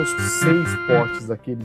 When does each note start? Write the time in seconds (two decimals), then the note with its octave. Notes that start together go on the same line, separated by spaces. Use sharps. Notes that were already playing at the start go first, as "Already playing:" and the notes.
Already playing: F4
0.18 G2
0.41 D3 F3
0.65 G2
0.89 D3 F3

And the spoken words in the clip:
os seis potes daquele